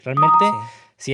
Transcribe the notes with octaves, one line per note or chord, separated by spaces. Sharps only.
D#6
A#5
D#6
A#5